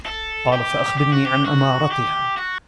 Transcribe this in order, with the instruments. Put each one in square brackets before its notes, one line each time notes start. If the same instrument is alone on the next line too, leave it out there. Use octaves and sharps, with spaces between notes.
[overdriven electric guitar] A4
G4
G4
F#4
G4
F#4
G4
F#4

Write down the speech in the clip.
قال فأخبرني عن أمارتها.